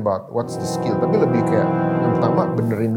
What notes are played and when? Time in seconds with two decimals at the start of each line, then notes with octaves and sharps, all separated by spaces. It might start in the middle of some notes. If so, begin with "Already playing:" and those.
0.41 F#2 B2 D#3 E3 C4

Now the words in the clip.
about what's the skill, tapi lebih kayak yang pertama benerin